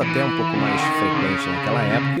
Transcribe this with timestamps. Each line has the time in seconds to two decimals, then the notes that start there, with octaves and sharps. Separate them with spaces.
0.01 E3
0.54 C#3
0.65 D3
0.77 D#3
1.11 D3
1.15 C#3
1.90 C#3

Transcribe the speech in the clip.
até um pouco mais frequente naquela época, e